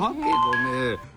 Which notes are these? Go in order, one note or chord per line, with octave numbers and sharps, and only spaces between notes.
A5
C6
C6
G#6